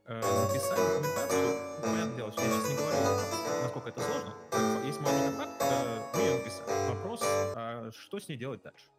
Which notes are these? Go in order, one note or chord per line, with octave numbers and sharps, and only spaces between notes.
G2 E3 C#5
C#5
C#5
C#5
F#2 E3 B4
B4
C#5
F#2 D3 D5
A2 E3
A2 E3 D5
C#5
B4
D4
G2 D3 C#4
B3
D4
E4
E2 D3
E2 D3
A2 E3 G4
E2 C#3 E3 A4
E2 C#3 E3 C#5
F#2 E3 D5
G2 D3
G2 D3 D5